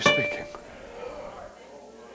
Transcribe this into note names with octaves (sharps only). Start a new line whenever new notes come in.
D5